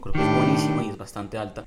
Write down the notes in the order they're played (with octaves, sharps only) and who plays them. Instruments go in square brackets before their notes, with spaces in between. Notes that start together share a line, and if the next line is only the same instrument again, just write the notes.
[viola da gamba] A2 G4 [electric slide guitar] D#3 D4